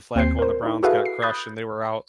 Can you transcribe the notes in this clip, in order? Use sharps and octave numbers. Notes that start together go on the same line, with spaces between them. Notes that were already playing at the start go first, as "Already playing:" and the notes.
D#2 C4 C5 G6 C7
A#4 C5
D#4 E4
F#4 G#4 A4 B4 E5 F5
C7
B5 D#6 F#6 G6 A6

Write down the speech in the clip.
Flacco and the Browns got crushed and they were out.